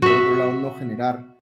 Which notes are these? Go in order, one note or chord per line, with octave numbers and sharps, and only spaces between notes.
F#4 E5